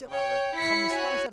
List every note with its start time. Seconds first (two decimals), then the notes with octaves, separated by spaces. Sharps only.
0.11 C#5 G5
0.56 E4 B6 C#7
0.92 F#4 C#5 G#5